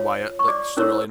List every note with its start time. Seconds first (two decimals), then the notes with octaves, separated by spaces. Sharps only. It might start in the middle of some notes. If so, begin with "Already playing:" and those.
Already playing: F4 C#5
0.39 C#6
0.48 D5 D6
0.77 C#4 E4 A#4 C#5